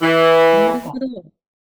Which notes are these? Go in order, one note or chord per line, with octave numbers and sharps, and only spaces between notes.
E3